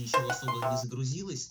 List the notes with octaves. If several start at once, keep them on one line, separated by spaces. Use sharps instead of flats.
C5
F#5
C6
C3